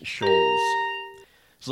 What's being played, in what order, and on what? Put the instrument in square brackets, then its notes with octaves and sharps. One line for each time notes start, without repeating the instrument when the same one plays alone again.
[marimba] G4 A#4 [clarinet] A#5